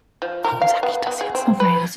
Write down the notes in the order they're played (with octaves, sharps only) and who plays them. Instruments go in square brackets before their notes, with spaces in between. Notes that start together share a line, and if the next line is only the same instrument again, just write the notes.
[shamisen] F3
A#4
F5
B3
B3
G#4
C4
B4